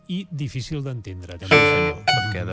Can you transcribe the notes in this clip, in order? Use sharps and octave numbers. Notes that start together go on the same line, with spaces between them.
D3
F#5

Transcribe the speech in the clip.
I difícil d'entendre també. Sí eh? senyor, eh? perquè mm -hmm.